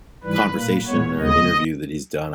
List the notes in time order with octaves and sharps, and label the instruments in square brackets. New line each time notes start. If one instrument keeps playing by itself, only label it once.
[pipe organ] G#2 E3 G3 B4
A#2 A#3
A#2 G#3 B3 C#5
D#2 C#3 G#3 B3 D#5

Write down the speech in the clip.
conversation or interview that he's done.